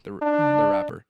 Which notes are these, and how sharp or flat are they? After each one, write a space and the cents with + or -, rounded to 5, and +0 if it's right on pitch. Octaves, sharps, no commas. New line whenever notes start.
D4 +20